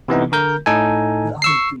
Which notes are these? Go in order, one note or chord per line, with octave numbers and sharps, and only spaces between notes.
C3 E3 B3 D#4
D3 A#4 G6
A2 D#4 A4 G#5
C#6 E6 C7